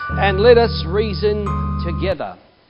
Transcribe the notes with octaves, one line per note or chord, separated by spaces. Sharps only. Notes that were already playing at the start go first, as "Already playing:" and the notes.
Already playing: D6 F#6
D#2 D3 F#3
D#2 D3 G3 C6 D#6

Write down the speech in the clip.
and let us reason together.